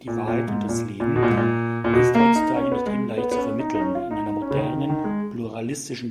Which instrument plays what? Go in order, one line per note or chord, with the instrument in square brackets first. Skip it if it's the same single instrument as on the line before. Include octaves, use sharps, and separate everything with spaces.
[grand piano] A#2
A#2
G#2
A#2
A#2
B2
A#2
G#2
A#2
A#2
B2
A#3
D#4
C#4
B3
G#3
B3
B3
C#4
D#4
D#4
C#4
F4
D#4
D#4
C#4
C#3
D#3
D#3
D#3
G#3